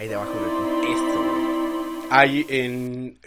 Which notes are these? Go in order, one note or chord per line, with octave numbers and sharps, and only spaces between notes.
C4 D#4 E4 D5 B5 C6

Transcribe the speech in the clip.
hay debajo de ti. Eso, güey. Hay en...